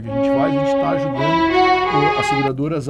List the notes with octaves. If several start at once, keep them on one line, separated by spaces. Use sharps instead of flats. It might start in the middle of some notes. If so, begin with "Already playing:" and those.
C#4
E4
F#4
G#4